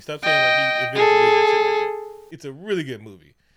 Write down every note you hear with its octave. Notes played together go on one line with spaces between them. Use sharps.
D#5 G5
G#4 A4